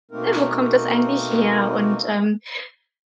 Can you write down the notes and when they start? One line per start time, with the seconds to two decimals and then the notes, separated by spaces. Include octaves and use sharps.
0.11 B2 A3 A#3 C4 D#4 A#4